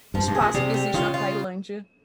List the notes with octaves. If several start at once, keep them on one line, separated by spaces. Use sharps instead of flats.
G2 F3
G2
G#4
A#2
C3 G3
G3
C#3 F4
F4